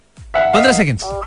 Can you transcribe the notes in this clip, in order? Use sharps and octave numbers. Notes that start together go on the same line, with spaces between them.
E5 F#5
D#5 F5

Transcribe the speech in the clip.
पंद्रह सेकेंड